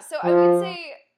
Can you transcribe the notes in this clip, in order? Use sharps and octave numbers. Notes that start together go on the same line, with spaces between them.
F3